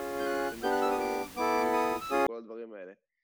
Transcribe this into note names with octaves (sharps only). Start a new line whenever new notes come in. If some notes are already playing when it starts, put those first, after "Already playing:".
Already playing: C#4 F4 G#4
G6
F#6
B3 D4 G4 G6
F#6
E6
D#6
D6
B3 E4 A4 D6
D#6
E6
C#4 F4 G#4 D#6